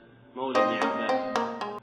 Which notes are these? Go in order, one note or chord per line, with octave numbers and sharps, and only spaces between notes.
C4 D#4 C5 D#5
A#3 C#4
C4
A#3
G#3